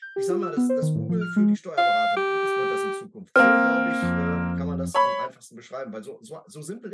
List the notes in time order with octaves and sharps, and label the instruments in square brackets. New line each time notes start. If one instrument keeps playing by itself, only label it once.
[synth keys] G6
G4
F4
E6
B3
C5
D#3
A2
F3
F6
G#3
[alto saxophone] F5
G4
[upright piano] A#3 C4 [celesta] F6
[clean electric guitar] F2
[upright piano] C#5 B5